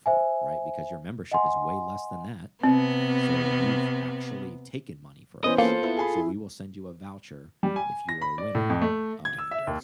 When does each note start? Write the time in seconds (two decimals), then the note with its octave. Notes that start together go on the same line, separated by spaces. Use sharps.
0.06 C5 E5 G#5
1.31 D#5 F#5 G#5 C6
2.64 C3 B3 C4
5.44 E3 B3 C#4 C5 D#5
5.58 A#3 F4 A4
5.82 B3 E4
5.97 G#4 G#5 B5
6.14 E4
7.63 G3
7.76 G#5
8.09 A#6
8.22 B5
8.38 D5
8.55 A2
8.70 F2
8.81 A3
9.25 G#6
9.39 E6
9.51 E5
9.67 D#2